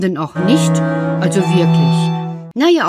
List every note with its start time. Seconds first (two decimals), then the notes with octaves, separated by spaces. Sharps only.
0.36 D#3 E3 C#4
1.39 F#4 G4 G#5 A5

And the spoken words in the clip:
denn auch nicht? Also wirklich. Naja,